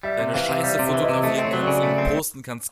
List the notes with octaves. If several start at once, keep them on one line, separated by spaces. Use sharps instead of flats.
G3 E5
C3
E3 F5
C3
G3 E5
C3 E5
E3
D#5
C3
A3 D#5
C4
C#5
F#3
C#3 D5
A3
C4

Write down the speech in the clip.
deine Scheiße fotografieren kannst und posten kannst.